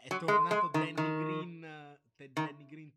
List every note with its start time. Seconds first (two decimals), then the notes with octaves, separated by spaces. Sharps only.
0.11 F#3
0.28 G#3
0.51 G#3
0.74 D#3
0.97 D#3
2.37 D#3